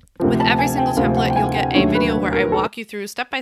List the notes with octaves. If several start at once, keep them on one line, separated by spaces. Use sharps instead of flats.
D2 C3 F3
A5
G#5
G5
D2 C3 F3 F5
F#5
G5
G#5
G5
D#2 D3 F#3 A3 C#5
B4
B4
A#4
A4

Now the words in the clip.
with every single template, you'll get a video where I walk you through step by